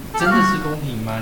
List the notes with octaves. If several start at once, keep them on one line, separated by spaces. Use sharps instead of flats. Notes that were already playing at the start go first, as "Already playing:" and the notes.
A4
G4
F5
F#4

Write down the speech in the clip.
真的是公平吗？